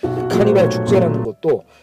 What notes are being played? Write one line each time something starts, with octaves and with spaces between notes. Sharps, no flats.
B1 F#4
F#4
A#2 F#3 A3 G4
C5
B1 C#5
A#2 F#3 A3